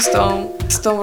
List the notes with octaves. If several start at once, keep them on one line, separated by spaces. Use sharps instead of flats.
F4 F#4 B4 D#5 F5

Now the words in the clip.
z tą, z tą